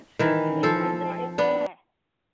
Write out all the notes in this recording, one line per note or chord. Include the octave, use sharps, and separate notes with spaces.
D#3 E3
F3 A4
B3 D4